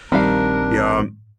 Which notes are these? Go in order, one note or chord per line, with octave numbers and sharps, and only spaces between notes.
A#1 D#3 G3 C4 D4 A#4 F5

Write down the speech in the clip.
ja,